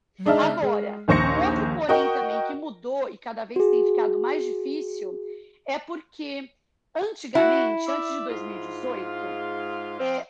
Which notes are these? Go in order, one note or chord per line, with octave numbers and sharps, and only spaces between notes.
G#3 D4 D#4 E5 A5 F6
G#3
A#1 D#2 C5 C#6 A#6 C#7
F#4 A#4 D#5 F#5 G5 C#6
F#4 G#4
E4 F#4
D5 E5
G#2 G#3 F4
F3 C4 F4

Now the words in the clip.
Uhum. Agora, um outro porém também que mudou e cada vez tem ficado mais difícil é porque antigamente, antes de 2018, é,